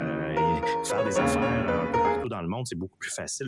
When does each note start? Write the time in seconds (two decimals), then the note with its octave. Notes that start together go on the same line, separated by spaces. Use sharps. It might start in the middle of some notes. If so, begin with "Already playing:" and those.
Already playing: D#2 C#3 E3
0.37 A#4
0.63 A#4
0.90 B4
0.98 C#5
1.06 B4
1.16 E1 D#2 C#3 C#5
1.42 C#5
1.68 B4
1.94 A#4
2.05 G#4